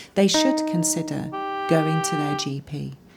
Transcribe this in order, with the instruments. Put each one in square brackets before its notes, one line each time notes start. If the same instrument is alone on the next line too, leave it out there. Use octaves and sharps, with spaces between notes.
[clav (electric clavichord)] D#4
[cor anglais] G4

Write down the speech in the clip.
they should consider going to their GP